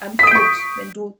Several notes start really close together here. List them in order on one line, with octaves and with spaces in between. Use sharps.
B6 D#6 D7 G6 C#6